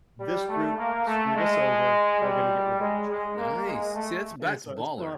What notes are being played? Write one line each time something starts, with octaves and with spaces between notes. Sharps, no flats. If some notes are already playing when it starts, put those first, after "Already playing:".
G3
A3
A#3
A3
G#3
G3
G#3
G#3
A#3
G#3
A3